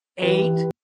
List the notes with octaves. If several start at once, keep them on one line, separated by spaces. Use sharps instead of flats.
E3 G4 B4
E3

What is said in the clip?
eight